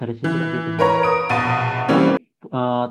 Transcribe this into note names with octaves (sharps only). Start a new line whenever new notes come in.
E3
A#4 B4 C#5 A#5
D#6 D7
A#1 B2 A6 D#7
E3 G3 A#3 C4 C#4